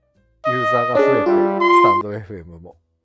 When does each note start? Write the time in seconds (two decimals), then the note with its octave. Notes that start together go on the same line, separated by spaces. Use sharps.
0.45 D#5
0.95 C#4 D4 G#4
1.26 G3 F4 D5 E5
1.60 C6